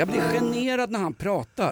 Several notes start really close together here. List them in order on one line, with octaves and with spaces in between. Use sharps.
D3 A#3 E3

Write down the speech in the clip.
Jag blir generad när han pratar.